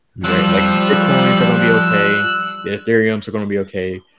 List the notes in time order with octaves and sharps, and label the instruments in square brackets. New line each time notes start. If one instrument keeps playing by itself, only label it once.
[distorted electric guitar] F3 C5 [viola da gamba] G3 [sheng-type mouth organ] E6 F#6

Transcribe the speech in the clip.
mm-hmm. right? Like mm-hmm. Bitcoins are going to be okay, the Ethereum's are going to be okay,